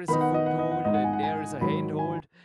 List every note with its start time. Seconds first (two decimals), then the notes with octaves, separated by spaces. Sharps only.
0.08 D#3 B3 D#4 B5
0.21 F#5
0.34 D#5
0.46 F#5
0.59 D#5
0.72 F#5
0.85 G#2 G#3 D#4 D#5
0.94 F#5
1.04 G#5
1.13 F#5
1.23 G#5
1.61 G#2 D#3 F#3 B5
1.99 G#5